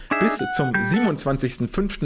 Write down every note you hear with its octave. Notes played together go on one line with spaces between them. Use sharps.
D4 D#4 G#4 E5
F#5
G3 G6
A4 F#5